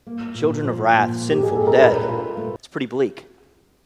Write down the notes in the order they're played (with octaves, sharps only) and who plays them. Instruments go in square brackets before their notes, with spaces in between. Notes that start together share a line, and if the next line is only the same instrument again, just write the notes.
[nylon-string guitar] A#3
A#2
F3
A#2
A#3
[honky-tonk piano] G4
G#4
[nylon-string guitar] A#2 [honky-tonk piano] A4
[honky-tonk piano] A#4
[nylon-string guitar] D4 [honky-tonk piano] B4
[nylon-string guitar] F4
A3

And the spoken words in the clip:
children of wrath, sinful, dead. It's pretty bleak.